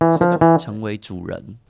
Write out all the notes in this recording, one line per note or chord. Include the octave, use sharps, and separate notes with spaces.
E3
F3
E3